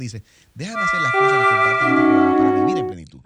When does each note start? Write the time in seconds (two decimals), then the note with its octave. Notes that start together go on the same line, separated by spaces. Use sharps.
0.75 E5 D6 F6
1.14 G4
1.82 C#4 D#4 F#4